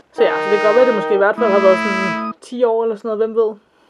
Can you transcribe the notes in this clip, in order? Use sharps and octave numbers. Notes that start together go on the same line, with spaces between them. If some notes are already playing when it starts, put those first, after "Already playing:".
D#4 A#4 G5
A3 E4 D#6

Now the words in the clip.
Så ja, så det kan godt være, at det måske i hvert fald har været sådan 10 år eller sådan noget, hvem ved.